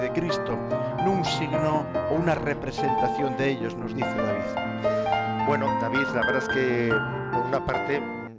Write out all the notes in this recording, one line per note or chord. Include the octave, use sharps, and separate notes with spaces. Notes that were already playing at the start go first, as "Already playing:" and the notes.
Already playing: C2 G3 D#5
A#2
G3 D5
A#2
C3 D#5
D2
G5
D#3
F5
C3
F2 D#5
F2
F2 D#5
D#3
A#2
A#2
A3 G5
A5
A#2 G5
C4
F3
F3
A2
C4 F5
C4 D5
D#5
C4
F5
A2
A3 D#5
A2 G5
F5
A2
A5
A2
C4 A#5
C4
F6
D#2
G6
A3
A#2 G6
A#2
C2 F6
G3
F3 A5
F3
G2 F5
A#3